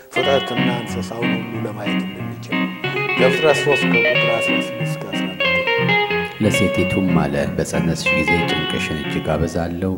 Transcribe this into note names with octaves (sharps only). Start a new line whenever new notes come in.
F4
F#2 F#4
C#3 F#3 C4 D#4
F#2
C#3 F#3 C4 D#4
A#2
F#3 C4 D#4
A#2
F#3 C4 D#4
C#3 F#4
G#4
F#4
F3 C4 G#4
F#4
C#3 F#4
F#4
F3 C4
A#4
D#5
D#3 C#5
F#3 C4 D#4
D#3
F#3 C4 D#4
C#5
F2 C5
A#4
C3 F3
G#4
F2 G#4
C3 F3
C#5
F#2
C#3 F3 G#3
F#2
C#3 F3 G#3
F#2 C5
G#4
F3
C#3
F#4
F#2
C#3 F3